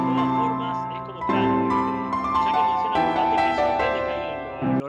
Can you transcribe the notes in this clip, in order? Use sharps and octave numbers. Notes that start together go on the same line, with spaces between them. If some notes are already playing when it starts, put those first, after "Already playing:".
Already playing: C3 F#3 C4 E4 A5 B5 C6 D6
A5 C6
B5
A2 G3 C4 A5 C6
B5 D6
C6
D6
A5 C6
F#5 A5
E3 B3 E4 E5 G5
F#5 A5
E5 G5
D5 F#5
C5 E5
C3 E3 G3